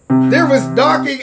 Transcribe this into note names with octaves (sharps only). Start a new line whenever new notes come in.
C3